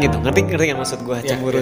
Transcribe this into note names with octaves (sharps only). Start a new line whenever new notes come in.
D#2 F4 A#4
G2 E3 F#3 D4
E5 F#5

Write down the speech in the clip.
gitu. Ngerti ngerti nggak maksud gue cemburu